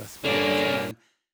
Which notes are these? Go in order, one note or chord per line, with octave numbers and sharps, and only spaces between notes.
G2 D3 A#3 C#4 D4 A#4